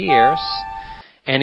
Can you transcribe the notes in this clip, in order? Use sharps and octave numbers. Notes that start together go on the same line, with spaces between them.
G5 D6
A5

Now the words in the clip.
years, and